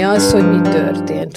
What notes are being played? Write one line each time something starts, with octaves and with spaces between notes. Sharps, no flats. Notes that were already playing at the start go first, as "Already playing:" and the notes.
Already playing: D#4
G2
F3
G3